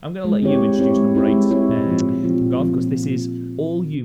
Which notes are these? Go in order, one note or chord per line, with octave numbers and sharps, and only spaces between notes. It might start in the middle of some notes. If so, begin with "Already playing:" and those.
G#3
C4 E4 G4 C#5
G#3
C4 E4 G4 C#5
G#3
C4 E4 G4 C#5
G#3
C4 E4 G4 C#5
A#2
F3 C4 F4
A#2
F3 C4 F4
A#2
F3 C4 F4
A#2